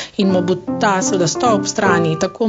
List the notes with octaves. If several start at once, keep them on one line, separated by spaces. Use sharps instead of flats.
F4
A2 G3 D4
C3 F3 C4
C4
C3 G3 D4
F4
C3 G3 D4
A2 G3 G4